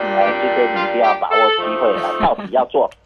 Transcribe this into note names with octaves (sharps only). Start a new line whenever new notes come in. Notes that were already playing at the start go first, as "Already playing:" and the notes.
Already playing: A#2 G3 D4
G4
F4
G4
A4
F3 A3 C4 D#4